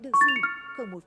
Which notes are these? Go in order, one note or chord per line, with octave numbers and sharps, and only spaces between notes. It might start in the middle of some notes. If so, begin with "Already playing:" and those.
C#6
A6
F7
C#7
F6